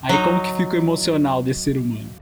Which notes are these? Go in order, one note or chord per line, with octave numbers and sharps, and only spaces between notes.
F#3 D#4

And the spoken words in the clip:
Aí como que fica o emocional desse ser humano?